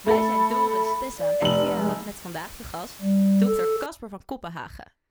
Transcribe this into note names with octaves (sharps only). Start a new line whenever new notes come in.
A3 A4 B5
D5
F1 F#7
G#3
G3
A4